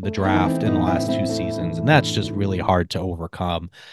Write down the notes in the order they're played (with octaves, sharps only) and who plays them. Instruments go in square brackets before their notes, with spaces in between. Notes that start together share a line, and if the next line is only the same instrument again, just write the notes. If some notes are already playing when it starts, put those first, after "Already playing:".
[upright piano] A3
[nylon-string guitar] B3 D#4
[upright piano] E3
[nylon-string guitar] C4 E4
[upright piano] A2 [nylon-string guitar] B3 D#4
[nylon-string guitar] C4 E4
[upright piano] A2
[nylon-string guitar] C4 E4
[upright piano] A3
E3
A2
A2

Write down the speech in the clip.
the draft in the last two seasons, and that's just really hard to overcome.